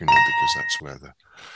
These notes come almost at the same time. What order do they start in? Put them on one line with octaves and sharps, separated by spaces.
A#5 E7 A#6